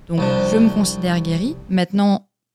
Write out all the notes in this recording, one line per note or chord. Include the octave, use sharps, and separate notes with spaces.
C2 F3 D4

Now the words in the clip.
Donc, je me considère guérie. Maintenant,